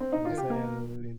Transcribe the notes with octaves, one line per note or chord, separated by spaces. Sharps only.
C4
D#4
F4
G4
A#3 A#4